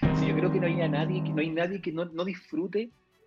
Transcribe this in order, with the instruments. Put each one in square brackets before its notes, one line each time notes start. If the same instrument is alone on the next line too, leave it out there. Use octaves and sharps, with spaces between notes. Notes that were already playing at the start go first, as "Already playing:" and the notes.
[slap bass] D#3 F#3 G3 C4